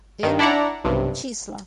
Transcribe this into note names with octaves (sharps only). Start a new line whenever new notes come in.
G2 D#3
D4 E4 D5 F#5 A#5
B1 G2 C3